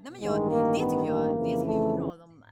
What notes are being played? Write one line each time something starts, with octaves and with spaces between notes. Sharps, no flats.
A1 G2 D#3 G#3
A#3
B3
A#3
F2 C#3 E3
A3